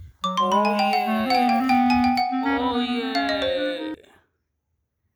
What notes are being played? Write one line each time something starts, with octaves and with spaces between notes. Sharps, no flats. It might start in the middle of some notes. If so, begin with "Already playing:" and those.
F#3 D6
G3 C6
G#3 B5
G#5
G5
F#5
A3
C4 F#5
B3 G5
A#3 G5
C4
B3 G5
G#5
G5
F#5
C4
C#4
C4
B3
B3
C4
C#4 F5
D#5
C5
D4
D#4